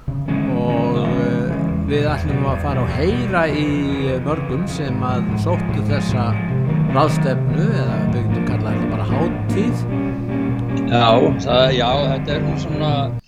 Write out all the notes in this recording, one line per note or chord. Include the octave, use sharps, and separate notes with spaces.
C#3
E3 G#3 C#4
C#3
E3 G#3 C#4
C#3
E3 G#3 C#4
C#3
E3 G#3 C#4
E2
B2 G3
E2
B2 G3
E2
B2 G3
E2
B2 G3
F2
C#3 E3
F2
C#3 E3
F2
C#3 E3
F2
C#3 E3
G#2
F3 G#3
G#2
F3 G#3
G#2
F3 G#3
G#2
F3 G#3
C3
D#3 F#3 A3
C3
D#3 F#3 A3
C3
D#3 F#3 A3
C3
D#3 F#3 A3
G#2
F3 A#3 D4
G#2
F3 A#3 D4
G#2
F3 A#3 D4
G#2
F3 A#3 D4
A#2
G3 A#3 C#4
A#2
G3 A#3 C#4
A#2
G3 A#3 C#4
A#2
G3 A#3 C#4
F2
D3 G3 C4
F2
D3 G3 C4
F2
D3 G3 C4
F2
D3 G3 C4
A#2